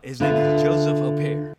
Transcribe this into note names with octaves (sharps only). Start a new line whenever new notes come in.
D3 D4 F4 B4 E5 F5